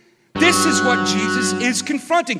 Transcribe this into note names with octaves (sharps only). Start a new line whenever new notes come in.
G2 F#3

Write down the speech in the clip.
This is what Jesus is confronting.